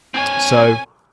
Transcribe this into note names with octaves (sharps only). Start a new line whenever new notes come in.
C4 C#5 G#5